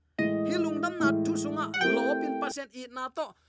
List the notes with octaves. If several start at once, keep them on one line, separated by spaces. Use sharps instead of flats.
A2 E3 G#3 D#5
A2 E3 G#3
F#5
A3 C4 E4 G4 A#4 G5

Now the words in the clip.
Hilung dam na thu sunga lopin pasien i na to